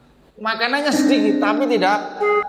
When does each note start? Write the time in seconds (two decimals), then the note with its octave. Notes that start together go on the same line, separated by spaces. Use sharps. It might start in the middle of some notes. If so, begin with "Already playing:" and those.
0.93 C4 D4 D#4
2.20 G#4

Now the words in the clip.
Makanannya sedikit tapi tidak